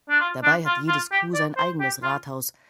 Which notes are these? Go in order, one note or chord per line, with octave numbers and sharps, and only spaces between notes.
D4
F4
D4
F4
F4
G4
D5
C5
G4
F4